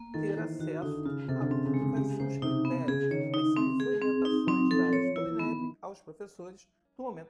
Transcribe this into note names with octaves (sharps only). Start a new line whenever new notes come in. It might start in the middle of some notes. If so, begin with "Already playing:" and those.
Already playing: A#3
D#3 A4
E3 C5
D#3 F#4
D3 D#4
C#3 F4
C3 A4
D3
C#3 C4
C#3
G#3
C#3
C#3 G4
C#3 C5
C3 D#4
B3
C#3 G#4
D#3 C#5
D#4
C4
G#4
C4
D#4
F#3 C4
F3 A4
F3 C#5
E3 E4
D#3 B3